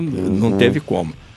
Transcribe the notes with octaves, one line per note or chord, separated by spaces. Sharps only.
F#2
G2